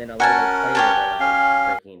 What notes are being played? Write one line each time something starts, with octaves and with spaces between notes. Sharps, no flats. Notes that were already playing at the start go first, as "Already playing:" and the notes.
C#4 F#4 A#4 F#5 G#5 A5
G4 C#5 A5
C#4 F5